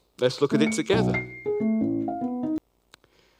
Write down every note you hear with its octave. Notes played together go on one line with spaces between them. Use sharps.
A3
C#7
B1
C7
G#4
A3
A1
F5
B3
D#4